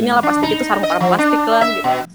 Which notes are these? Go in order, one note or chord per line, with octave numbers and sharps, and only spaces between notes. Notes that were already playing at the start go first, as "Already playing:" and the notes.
D4
D#4
D#5
F3
D4
E5
B2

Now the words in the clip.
inilah plastik itu sarung tangan plastik lah gitu